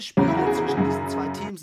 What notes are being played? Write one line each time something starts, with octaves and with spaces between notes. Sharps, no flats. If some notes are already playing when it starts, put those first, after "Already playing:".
E2 C#3 F#3 C#4
E4
F#4
G#4
G#4
G#4
F#2 C#3 F#3